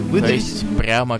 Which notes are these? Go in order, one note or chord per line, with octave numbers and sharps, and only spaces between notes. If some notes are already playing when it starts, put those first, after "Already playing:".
Already playing: G#2 E3 B3
A5
A2 G#3 D4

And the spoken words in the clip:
То выдались. есть прямо